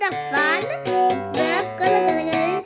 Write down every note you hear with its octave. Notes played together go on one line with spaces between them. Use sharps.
D3
G3 C#4 G4
C#3
F#3 B3
G2
E3 B3 F#4
A2
F#3 B3
E2
D3 A3